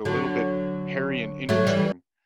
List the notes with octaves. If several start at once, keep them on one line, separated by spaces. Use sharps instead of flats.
D3 F#3
F#3 A3
E3 G3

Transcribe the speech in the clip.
a little bit hairy and interesting